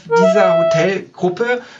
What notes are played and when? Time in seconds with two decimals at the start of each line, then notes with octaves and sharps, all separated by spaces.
0.12 A#4
0.23 E5
0.34 E5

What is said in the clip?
dieser Hotelgruppe,